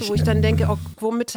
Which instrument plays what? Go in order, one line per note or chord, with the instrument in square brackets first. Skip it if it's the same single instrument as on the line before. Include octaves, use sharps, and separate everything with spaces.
[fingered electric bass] F2 D#3 A#3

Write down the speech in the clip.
du, wo ich dann denke, oh, womit